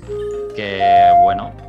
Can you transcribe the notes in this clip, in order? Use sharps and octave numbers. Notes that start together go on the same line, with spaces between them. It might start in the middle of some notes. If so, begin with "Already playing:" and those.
G#4
F5